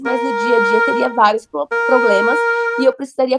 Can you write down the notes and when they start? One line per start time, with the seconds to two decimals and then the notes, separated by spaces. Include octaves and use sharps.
0.06 A#4
1.72 A#4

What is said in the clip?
mas no dia a dia eu teria vários pro problemas e eu precisaria